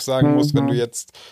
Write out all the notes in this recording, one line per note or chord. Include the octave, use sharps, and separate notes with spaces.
D3
C#3